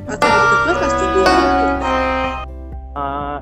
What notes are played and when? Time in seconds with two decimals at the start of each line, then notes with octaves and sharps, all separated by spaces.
0.22 D4 A#4 D6
0.74 B3 E4 C#5
1.26 C#4 F#4
1.82 C4 D#5 A#5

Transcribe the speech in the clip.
aktif jadi ketua kelas 3 kok berarti ya Ah,